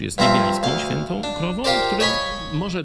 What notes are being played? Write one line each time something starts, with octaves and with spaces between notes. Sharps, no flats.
G2 F3 C4 E5 A#5
D2 F5
D4
F4 G4 A#4 C5 D5
C#5 D#5 G#5 B5 C#6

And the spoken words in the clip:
jest niebiańską świętą krową, którym może